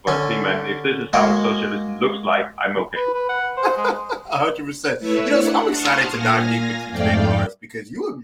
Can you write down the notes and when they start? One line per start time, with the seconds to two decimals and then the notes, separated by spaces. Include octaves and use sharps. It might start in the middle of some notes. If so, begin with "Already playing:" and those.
0.07 D3 C#4 G#5
1.13 G#3 A#3 F#4
2.96 B4
3.14 B4
3.29 F#5
3.57 C5
3.77 G#3
4.99 A3 E4 B4 C#5 E5
5.33 D4 F#5
5.69 F#5 A5 C6 C#6 D#6 F6
6.11 A#2 F5 G#5 A#6
6.90 F2 G#2 A3 D5 F5 G5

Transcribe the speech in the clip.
But hey, man, if this is how socialism looks like, I'm okay hundred percent. You know, so I'm excited to dive deep with you today, Lars, because you have,